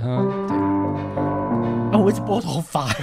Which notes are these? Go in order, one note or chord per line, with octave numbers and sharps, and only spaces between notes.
G3
G2
G1
G1
A#2